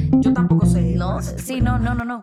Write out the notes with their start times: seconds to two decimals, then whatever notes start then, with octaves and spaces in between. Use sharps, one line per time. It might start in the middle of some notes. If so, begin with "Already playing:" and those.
Already playing: F1 E2 D3
0.13 C4
0.25 C4
0.37 F3
0.50 E3
0.62 C2 B2 F3
1.60 B1 A2